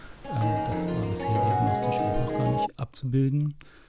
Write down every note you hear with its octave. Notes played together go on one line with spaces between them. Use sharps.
C#4
D#3
A#3
F2
F4
A#3
C#4
B2
F#4
G#3
B3
D#3
F4
G#3
C#4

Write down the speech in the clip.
Ähm, das war bisher diagnostisch auch noch gar nicht abzubilden.